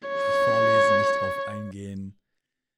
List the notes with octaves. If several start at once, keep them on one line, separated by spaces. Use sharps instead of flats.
C#5